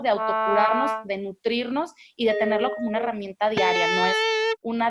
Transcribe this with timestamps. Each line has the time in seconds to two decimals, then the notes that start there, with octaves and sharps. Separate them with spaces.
0.16 A3
2.31 G#4 D#5
2.95 A#4
3.58 A4